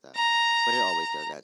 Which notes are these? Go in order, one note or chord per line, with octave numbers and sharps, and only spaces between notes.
A#5